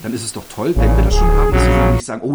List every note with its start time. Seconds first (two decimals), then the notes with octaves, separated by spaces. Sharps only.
0.76 A1 G2 A#2 C#3
1.11 D1 G#4
1.52 A#1 C#3 F#3